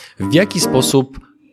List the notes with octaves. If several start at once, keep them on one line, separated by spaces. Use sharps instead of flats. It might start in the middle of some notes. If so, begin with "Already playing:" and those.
G2
D#3 G3 A#3 D4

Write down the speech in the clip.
w jaki sposób